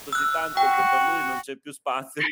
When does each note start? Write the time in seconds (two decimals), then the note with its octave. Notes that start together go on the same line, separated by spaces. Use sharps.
0.13 E6 F#6
0.57 F#4 G5